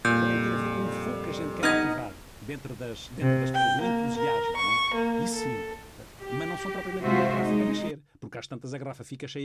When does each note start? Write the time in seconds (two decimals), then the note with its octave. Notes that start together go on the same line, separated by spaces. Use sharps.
0.05 F2 A#2 G3 G6
1.63 B3 D#4 D#5 F6 G#6
3.21 C3
3.54 G5
3.82 A#3
4.17 A#4
4.58 C#6
4.95 A#3
5.33 A4
6.20 G4
7.02 C3 G#3 F4 F#4 C5 E5
7.41 G#3 D#4